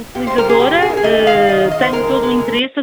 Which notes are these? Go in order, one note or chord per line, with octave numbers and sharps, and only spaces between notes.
A#2 G4
G3 C5
A#4
A#2
G#4
G3 G4
A#2
G#4
A#2 A#4
G#4
A#3 D#5
D#3
F5
D#3
D#3 D#5
D#3
D#5
D#3 C5
G#3 A#4
D3
G#3
D3